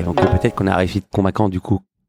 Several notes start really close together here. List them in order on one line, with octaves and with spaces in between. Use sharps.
F#3 G#3 C#4